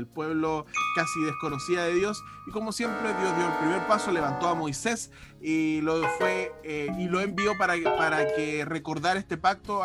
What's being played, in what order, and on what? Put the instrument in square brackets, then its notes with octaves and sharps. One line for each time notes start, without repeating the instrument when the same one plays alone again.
[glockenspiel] D6 D#6 C#7 D#7
[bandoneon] B3 D4 D#4 A4 A#4 E5
F#3 B3 D4
[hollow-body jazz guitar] B4 G#5 C6
A#4 B4 D#5 G5 A#5 C6
[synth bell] F#3
D6 A6 C7
F#4 G#4 D#5 F#5 A5
F#4 G#5
A4 D#5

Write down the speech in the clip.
El pueblo casi desconocía de Dios y como siempre Dios dio el primer paso, levantó a Moisés y lo fue eh, y lo envió para, para que recordara este pacto